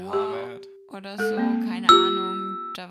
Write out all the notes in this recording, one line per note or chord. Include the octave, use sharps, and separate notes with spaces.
G4
G#3 A4
A#3 C4
F4 G4 E6